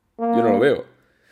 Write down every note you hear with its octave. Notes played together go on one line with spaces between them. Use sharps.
A#3